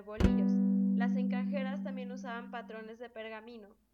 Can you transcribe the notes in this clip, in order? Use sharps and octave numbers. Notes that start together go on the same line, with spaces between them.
G3 B3